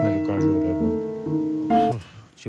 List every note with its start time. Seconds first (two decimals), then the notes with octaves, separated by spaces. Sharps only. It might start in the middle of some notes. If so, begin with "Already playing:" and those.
Already playing: D#3 E5
0.37 D#3
0.81 A3
1.26 D#3
1.70 A3 F5